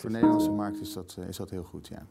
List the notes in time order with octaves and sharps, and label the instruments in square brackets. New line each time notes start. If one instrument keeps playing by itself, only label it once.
[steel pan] D#4